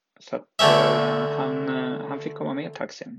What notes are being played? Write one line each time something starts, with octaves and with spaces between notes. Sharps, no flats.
D3 A3 C4 C#4 E5